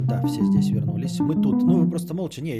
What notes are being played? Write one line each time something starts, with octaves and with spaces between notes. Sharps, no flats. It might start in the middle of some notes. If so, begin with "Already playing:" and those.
Already playing: C3
A#3
D4
G3
D3
A#2
F3
F3
D4
G#3
B3
F3